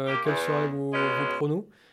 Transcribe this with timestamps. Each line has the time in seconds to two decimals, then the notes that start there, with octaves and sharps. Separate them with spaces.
0.07 A#3 G4
0.25 E2
0.94 B2 G#3 C#4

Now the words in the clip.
quels seraient vos, vos pronos?